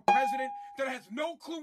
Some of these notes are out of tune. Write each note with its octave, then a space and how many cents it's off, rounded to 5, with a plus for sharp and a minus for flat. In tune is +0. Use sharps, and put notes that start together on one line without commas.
G#5 -35